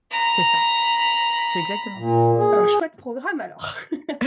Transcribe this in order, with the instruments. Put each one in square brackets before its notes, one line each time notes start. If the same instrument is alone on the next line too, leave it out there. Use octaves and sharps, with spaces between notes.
[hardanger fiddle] A#5 B5
[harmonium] A#2
G#4